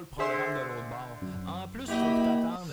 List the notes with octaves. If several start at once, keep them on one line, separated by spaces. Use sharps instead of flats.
D3 G#4 C5 E5
F#2
A#3 E4 F#4 G4 D#5 B5